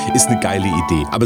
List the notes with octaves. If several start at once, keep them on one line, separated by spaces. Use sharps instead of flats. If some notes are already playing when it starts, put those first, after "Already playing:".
Already playing: D3 A3 G5 B5
G5
E5
F#5
G5
A5
C#6
B5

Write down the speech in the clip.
Ist eine geile Idee, aber